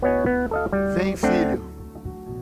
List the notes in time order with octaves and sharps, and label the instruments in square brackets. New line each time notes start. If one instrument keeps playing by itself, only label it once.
[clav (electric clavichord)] B3 F#4 C#5 D#5 G#5
B3
A4 D#5 F5
G3
A3 C4 D4 F#5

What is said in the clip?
Vem, filho,